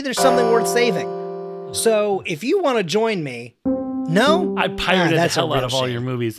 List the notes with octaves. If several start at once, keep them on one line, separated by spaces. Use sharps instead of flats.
F3 G3 F#5 D6
C4
G3